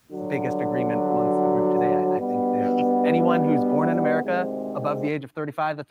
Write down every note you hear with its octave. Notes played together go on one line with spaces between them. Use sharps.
G2 D3 F#3
B2 G3 B3 D4
D2 C3 D#3 G#3 C4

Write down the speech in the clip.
biggest agreement amongst the group today. I, I think that anyone who's born in America above the age of 35 that's